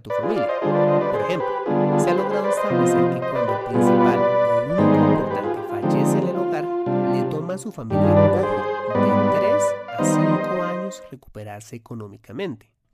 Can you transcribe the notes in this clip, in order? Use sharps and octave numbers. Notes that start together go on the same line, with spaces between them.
B4 D5
F4 G#4
D5 F5
C5 D#5
D3 G3 D4 F4 G#4 C5
B4 D5
C5 D#5
B4 D5
G#4 C5
G4 B4
D3 G3 B3 D4 F4 G#4
F4 G#4
C5
G4 B4
G#4 C5
B4 D5
C5 D#5
C3 F3 B3 F4
C5 D#5
B4 D5
G4 B4
G4
B2 G3 B3 F4 G#4
G4 B4
B4 D5
B4 D5
D5
G#2 D#3 G3 B3 D#4 G#4 C5
G4 B4
F4 G#4
G4
F4
D3 F3 G#3 C4 D#4 G4
F4
F4
C3 G3 D4 F4
G2 D#3 G3 D4 G4
F4 G#4
B4 D5
G#4 C5
D#5
G#2 G3 B3 B4 D5
F5
D#3 G3 B3 D#4 C5 D#5